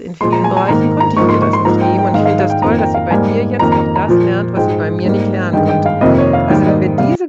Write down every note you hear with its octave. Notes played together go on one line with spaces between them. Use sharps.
A#2 F3 G#3 C6
A#5
G#5
G#5
G#2 D#3 A#3 A#5
A#5
G#2 F3 A#3 C#6
C6
C#6
C6
G#2 F3 A#3 A#5
G5
G5
G#2 D#3 G#3 F5
F5
F5
G5
F2 D#3 A#3 A#5
G5
F5
G#2 G3 A#3 G#5
F2 D#3 A#3 A#5
A#5
A#5
A#2 F3 A#3
G#2 F3 G#3 G5
G#2 G3 A#3
G2 D#3 G#3 G5
G5
F5
F2 C3 D#3 A#3 D#5
C#5
F5
G#2 D#3 G3 A#3 G5
D#5
C3 G3 F5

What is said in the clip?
in vielen Bereichen konnte ich ihr das nicht geben. Und ich finde das toll, dass sie bei dir jetzt noch das lernt, was sie bei mir nicht lernen konnte. Also wenn wir diese